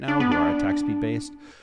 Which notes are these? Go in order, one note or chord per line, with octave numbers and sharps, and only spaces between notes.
D4
B3
D4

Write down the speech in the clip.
now who are attack speed based.